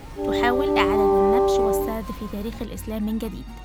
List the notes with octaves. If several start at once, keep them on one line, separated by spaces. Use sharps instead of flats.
D4 G4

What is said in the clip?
تحاول إعادة النبش والسرد في تاريخ الإسلام من جديد.